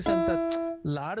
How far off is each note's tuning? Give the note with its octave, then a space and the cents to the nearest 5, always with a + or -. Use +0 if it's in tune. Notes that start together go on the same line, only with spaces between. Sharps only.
E4 +15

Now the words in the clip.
सांगतात लाड